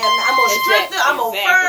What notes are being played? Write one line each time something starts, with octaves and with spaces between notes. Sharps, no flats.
C6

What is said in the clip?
am now. I'm more stricter. I'm more Exactly,